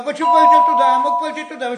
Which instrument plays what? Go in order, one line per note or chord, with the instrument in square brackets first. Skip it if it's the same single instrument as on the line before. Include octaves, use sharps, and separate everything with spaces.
[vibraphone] F5 B5